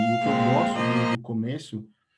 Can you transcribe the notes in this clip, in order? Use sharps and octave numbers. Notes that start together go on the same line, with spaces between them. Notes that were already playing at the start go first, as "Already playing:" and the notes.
Already playing: F5
A#2 G#3 C4
A#2 F3 A#3 D#5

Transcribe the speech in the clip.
E o que eu gosto do, do começo